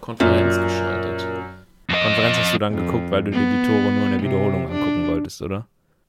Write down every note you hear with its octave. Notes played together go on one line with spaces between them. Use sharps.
F#2 A#2
F2 D#5
F2
B3
C3
D4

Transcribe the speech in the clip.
Konferenz geschaltet. Konferenz hast du dann geguckt, weil du dir die Tore nur in der Wiederholung angucken wolltest, oder?